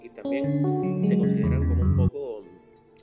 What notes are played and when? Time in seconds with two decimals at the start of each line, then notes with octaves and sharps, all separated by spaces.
0.25 C#4
0.44 D3
0.64 F#4
0.83 F#3
1.03 G#3
1.23 C#3
1.43 E2
1.62 C#3
1.82 F#2